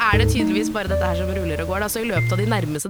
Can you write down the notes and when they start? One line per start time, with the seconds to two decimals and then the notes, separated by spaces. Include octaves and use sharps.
0.13 D2 G#2 D#4 A4
0.36 A3 D#4
0.87 E2 D5
2.16 A#2 C7